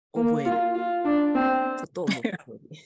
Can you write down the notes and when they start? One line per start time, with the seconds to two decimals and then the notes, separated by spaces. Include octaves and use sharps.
0.16 A#3
0.45 F4
0.75 F4
1.05 D4
1.35 C4